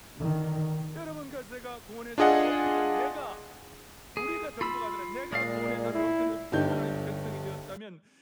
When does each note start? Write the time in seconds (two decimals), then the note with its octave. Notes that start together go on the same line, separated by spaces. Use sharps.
0.16 D3 D#3
2.18 D4 F4 G#4 D#5 F#5
4.17 G#4
4.61 F4 B5 E6
5.32 A#2 G#3 D5 F5
5.93 E4
6.52 G1 G2 D4 D#4 G4 G6